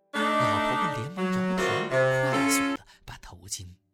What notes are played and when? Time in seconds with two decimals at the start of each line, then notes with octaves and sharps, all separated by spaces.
0.14 A3 D4 D#4
1.18 F#3
1.57 D#3 G3 A3 C4 F4 F#4
1.91 C3
2.32 C#4 F4 A4